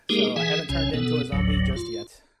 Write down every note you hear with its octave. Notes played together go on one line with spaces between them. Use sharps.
G#3 A#3 D#4 G4 G#4 A#4
E3 G#4 E5 F#5 G#5
B1 C3 C#4 C#5 G#5
B2 B3 A4
G1 D2 A2 F#3
F4